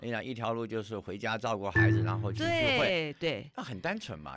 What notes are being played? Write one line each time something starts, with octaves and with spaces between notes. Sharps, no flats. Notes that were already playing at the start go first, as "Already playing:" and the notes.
F#2 A2 E3 E4 A6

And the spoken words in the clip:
你讲一条路就是回家照顾孩子，然后去聚会。对对，那很单纯嘛。